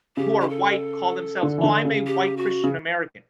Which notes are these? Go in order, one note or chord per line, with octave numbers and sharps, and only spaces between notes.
C#3 G4
G4
A4
D3
E3
D3
C#3
G4
F#4
C#3